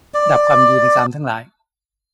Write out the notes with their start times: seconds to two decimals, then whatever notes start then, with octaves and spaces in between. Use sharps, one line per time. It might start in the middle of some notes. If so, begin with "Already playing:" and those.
0.14 D5